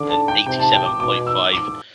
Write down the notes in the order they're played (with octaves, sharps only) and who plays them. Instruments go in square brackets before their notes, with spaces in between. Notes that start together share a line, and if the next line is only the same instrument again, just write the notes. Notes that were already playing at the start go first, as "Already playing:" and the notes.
Already playing: [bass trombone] D3 [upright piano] D6
[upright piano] A5
G5
[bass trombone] C3 [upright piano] G5
[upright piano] A5
G5
D6
[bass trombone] B2 [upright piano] D6
[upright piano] E6
D6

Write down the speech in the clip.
uh, 87.5